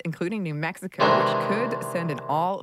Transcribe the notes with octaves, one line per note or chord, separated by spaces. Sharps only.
C3 D#3 E3 G#3 D4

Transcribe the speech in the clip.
including New Mexico, which could send an all